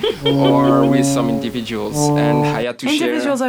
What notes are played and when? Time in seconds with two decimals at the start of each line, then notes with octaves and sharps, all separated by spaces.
0.23 C#3
1.92 D3